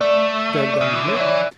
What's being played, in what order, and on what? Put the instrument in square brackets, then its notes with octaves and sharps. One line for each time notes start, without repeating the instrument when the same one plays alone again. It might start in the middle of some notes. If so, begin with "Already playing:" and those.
[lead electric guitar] A3 [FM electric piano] D5
[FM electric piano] D5
[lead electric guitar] C#3 [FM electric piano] E5
[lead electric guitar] E3
D3
[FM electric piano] C#5
[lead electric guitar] F#3
[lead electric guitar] E3 [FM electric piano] D5